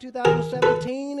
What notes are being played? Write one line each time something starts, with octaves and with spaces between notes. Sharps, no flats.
G#4 A#4
A4 B4